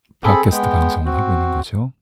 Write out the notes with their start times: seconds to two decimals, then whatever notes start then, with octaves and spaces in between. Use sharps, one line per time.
0.24 C4 G#4 A4 B5
0.51 G#3 B3 G5
1.05 C4 F#4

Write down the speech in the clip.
팟캐스트 방송을 하고 있는 거죠.